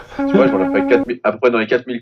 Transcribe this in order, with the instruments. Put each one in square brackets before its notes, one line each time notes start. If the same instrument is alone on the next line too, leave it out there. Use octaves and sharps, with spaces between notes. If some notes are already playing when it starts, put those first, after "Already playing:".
[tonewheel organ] C#4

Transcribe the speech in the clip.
Je sais pas, je mange à peu près, 4000 à peu près dans les 4000